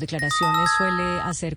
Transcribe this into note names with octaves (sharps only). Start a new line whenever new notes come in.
A#6
D#6
A5
E6
G#6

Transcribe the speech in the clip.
declaraciones suele hacer